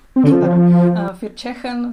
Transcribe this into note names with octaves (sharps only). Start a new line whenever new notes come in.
C4
D3
F3